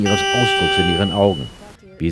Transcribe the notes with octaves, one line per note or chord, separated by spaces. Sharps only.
G4 F#7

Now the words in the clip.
ihres Ausdrucks in ihren Augen, wie